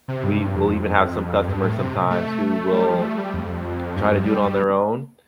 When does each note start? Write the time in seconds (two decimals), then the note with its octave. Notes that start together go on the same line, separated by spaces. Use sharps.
0.08 C3
0.24 G2
0.55 F2
1.48 G2
1.63 A2
1.78 C3
2.10 A3
2.72 G3
2.86 F3
3.02 A3
3.18 G3
3.34 F2
3.96 G2
4.11 G2
4.26 G3
4.42 G3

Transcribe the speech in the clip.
we will even have some customers sometimes who will try to do it on their own,